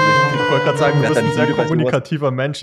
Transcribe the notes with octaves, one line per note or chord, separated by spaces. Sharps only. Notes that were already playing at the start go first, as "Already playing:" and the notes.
Already playing: D3 D#3 C5
C#3
D3
C#3
D3 B4
C#3
D3
C#3
D#3 A#4
D3